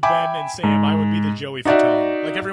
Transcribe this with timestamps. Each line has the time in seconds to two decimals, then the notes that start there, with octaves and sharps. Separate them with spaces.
0.03 E5 G5 G#5 B5 D6
0.63 G#2
1.65 D#4 F#4 D5 E5 F#5